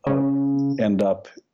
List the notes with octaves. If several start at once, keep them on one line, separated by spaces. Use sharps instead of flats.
C#3